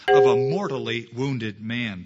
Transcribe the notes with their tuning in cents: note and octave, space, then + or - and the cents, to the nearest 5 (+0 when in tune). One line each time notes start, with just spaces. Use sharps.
G#4 -45 C5 +0 F#5 +15